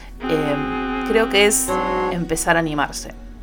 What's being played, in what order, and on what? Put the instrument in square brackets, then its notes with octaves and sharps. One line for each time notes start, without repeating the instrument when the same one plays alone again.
[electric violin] C4 [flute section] F#4 G#4
[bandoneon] G#2 D4 C#5 [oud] F#3 [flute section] C6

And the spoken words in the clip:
Em, creo que es empezar a animarse